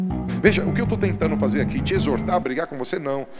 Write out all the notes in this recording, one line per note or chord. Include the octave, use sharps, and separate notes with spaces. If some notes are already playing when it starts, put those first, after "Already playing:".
Already playing: F#3
B1
A#2
G#1 G3
F#2 D3
G#1
G#2
A1 G#3
G#2
F#1
E2 C#3
F#1 A3
E2 C#3